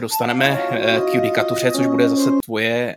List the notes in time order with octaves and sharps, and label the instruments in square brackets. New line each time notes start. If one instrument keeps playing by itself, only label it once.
[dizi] A5
F#5
F5
[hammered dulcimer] F4 [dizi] D#5
[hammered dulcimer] F#4 [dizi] C#5
[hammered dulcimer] F#4
[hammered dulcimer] F4 [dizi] D#5
[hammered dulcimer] C#4
[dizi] C5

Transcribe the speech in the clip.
dostaneme eh, k judikatuře, což bude zase tvoje